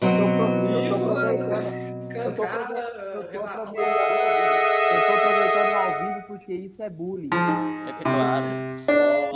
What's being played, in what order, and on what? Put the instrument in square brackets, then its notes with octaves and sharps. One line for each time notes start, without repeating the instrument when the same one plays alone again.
[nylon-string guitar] B2 F#3 C4
[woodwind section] G#4 A4 D#5 E5 F#5
[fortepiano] F3
G#2
C3
D4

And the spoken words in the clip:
Eu tô, pro- eu tô aproveitando. eu tô com o aproveitando. Dodô ao vivo. Eu tô aproveitando ao vivo porque isso é bullying. É, é claro. Ó,